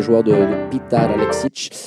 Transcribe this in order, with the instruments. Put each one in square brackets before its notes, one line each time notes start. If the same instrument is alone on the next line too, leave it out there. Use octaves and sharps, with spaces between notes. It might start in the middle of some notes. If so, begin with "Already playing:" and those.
Already playing: [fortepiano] D3 A3
[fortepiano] E2 C3 G3 [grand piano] D4
[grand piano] E4
D4
[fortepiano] E2 C3 G3 [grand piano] D4
[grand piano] G4 A#4
A4 C5
A#4 D5